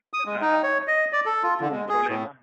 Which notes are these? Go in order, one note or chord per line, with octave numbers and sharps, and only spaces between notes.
D#6
G#3
D#4
C#5
D#5
D5
A4
F4
D3
G#3
G#4
A2